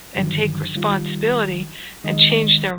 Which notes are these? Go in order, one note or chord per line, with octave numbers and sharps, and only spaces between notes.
G2 D3 D#3 F#3
D#3 G3 F4
D#3 G#3 D#5